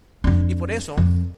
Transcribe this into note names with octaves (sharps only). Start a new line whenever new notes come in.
F2 D4
F2